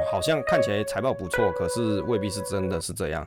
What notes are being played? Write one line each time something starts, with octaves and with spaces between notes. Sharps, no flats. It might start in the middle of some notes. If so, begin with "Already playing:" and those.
Already playing: C#5 D#5
D#5
C#5
B4